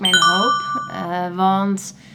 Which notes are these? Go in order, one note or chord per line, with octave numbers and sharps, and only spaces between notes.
G7
F#6
D6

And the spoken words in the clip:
mijn hoop. Want